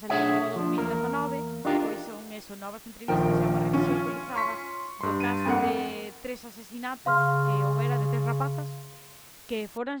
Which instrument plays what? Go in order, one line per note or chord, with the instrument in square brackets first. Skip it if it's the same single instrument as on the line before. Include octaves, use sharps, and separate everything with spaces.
[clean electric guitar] B1 D4 G#4 C#5 E5 F#5
F3 D4
E2 A#3 A#4
D4 D#4 F4 G4 A#4
[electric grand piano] A#1 D#3 F3 [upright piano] A#4 G5
[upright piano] C#4 F4
[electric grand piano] C6 C#6 B6
G2 C6
[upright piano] A6 D#7
F2 A#3 F#5
[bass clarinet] C#3 [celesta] F5 C6 F6